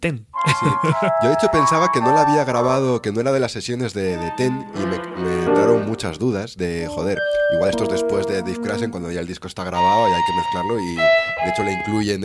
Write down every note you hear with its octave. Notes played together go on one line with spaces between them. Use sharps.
C#4 F5 A5 C6
E5 G#5 A#5
E4 G#5 A#5 B5 C#6
D5 G5 A5
A#3 C4 A4 B4 C#5 D5
D#4 A5
G#3
E3 F3
F3 D#4 F#4
A#3 D4 G4
D4
D5 G6
A#3 E4
A#5
E5
G#4